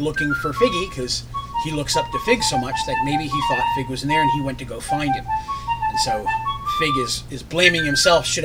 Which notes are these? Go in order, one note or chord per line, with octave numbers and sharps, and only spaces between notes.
G6
F6
E6
C#6
C#6
A#5
A#5
C#6
A#5
A5
G5
A5
A5
G5
C#6
A#5
A5
A#5
A#5
G5
G5
A5
C#6
A#5
A5
A5
G5
A5
C#6
D6
A6
G6
G6
F6